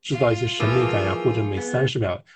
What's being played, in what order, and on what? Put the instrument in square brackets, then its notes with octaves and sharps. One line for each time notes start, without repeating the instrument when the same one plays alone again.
[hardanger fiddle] F4
[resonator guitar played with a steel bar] E3 F3 A#3 [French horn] G#4
[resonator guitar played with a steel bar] B3